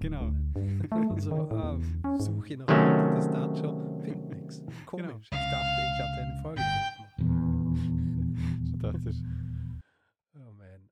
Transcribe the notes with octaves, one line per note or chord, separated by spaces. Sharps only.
D1
D2
G2
A3
G2
D#3
A2
E2
C#4
G#2
C3 D#3 F#3 A3 C#4 F#4
C#2 C3 F5
G1 A2 G5 G6
D#1 E2